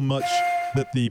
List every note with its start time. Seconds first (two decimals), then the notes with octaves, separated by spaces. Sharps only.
0.21 F5